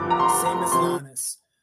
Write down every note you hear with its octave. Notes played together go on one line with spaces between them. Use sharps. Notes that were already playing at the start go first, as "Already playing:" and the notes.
Already playing: G2 D3 F3 D6
A#5
C6
A#5
C3 F3 C6